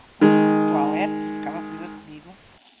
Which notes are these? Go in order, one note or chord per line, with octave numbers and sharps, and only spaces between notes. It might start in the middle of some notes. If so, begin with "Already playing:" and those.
D#3 G#3